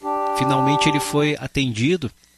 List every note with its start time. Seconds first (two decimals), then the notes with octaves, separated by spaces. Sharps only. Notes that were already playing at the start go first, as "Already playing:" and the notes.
0.03 D4 G4